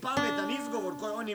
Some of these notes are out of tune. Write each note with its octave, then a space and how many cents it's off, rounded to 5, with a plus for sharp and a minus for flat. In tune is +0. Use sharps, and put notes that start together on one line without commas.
D4 -25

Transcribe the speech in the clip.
pametan izgovor koji oni